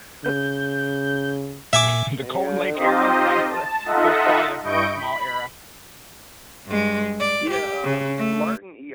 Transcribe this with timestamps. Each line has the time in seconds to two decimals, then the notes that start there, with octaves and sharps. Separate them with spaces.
0.25 C#3 G6
1.73 A#2 E5 G#5 D6
2.74 C4 D#4 F4 G4 C5 D#5
3.48 A5
3.85 D#4 F4 A4 D#5 E5 F#5
4.62 G2 E4 D#5 C#6 G6 D7
4.95 B5
6.66 G2 G#3
7.20 D5
7.51 G4
7.84 C#3
8.17 A3